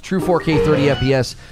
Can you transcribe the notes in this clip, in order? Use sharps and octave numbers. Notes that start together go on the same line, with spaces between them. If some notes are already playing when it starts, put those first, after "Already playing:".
D#4 G4
D6 A#6
F#2 G#4 A#4 A5
A#2 G#3 C5
F#5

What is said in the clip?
True 4K 30 FPS